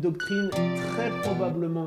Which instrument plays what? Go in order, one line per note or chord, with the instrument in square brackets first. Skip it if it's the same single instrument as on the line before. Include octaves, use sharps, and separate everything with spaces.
[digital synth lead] F#6
[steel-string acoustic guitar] C3 F3 [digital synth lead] D5
[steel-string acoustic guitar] B2 G#3 B3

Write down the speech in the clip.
doctrine très probablement